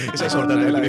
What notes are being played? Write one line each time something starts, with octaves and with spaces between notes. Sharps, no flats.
F4
F#3
D4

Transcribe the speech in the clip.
Esa es otra, ¿eh? la de.